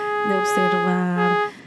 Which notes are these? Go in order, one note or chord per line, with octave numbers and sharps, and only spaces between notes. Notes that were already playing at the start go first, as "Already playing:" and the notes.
Already playing: G#4
G#4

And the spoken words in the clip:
de observar.